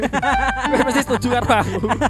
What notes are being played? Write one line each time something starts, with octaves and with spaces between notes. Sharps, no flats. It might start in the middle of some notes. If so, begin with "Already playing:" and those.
F#5
G5
D4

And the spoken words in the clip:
Kowe mesti setuju karo aku.